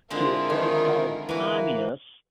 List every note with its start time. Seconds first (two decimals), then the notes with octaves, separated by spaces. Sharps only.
0.10 D3 G#3 C4 E4 F4 A#4
0.50 D#3 F3
1.29 E3 A#3 F#4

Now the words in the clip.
to a place called Panias.